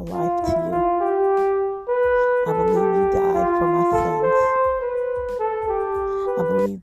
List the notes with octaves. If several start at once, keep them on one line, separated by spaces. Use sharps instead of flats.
F4
E4
F4
G4
B4
A4
G4
F4
A4
C5
B4
A4
G4
B4